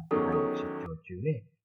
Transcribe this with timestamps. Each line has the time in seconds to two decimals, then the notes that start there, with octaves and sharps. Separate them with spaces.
0.11 E2 D#3 F#3 C#4 A4
0.32 A4